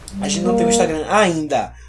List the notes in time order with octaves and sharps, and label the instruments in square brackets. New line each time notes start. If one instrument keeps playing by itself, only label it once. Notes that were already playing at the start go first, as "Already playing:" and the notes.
[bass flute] G3
[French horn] A#3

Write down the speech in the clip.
A gente não tem o Instagram ainda.